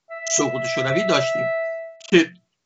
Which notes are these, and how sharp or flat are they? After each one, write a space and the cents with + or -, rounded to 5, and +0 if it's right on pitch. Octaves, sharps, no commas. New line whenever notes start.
E5 -5